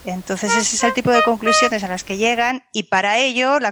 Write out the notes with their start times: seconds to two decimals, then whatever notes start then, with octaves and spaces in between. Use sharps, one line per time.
0.48 A#4
0.81 C5
1.14 D#5
1.46 D#5